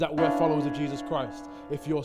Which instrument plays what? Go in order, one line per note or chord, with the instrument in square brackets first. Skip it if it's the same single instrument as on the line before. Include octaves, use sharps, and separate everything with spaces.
[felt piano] C#4 D4 E4 B4 F5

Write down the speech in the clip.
that we're followers of Jesus Christ if you're